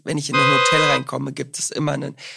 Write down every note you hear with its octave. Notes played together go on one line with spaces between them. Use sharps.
B4 C5 D#6